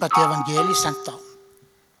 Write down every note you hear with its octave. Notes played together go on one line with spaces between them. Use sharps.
F#5 G#5 A#5 C#6 D#6 E6
G4 F#5 D#6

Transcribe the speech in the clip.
på et evangeliesenter.